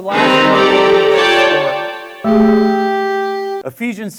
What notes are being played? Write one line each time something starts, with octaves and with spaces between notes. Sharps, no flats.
D#3 G3 C4 D#4 B4 A#5
G4 A4 D5 A#5
F4 C#5 D5 G5 A5
A3 G4 G#4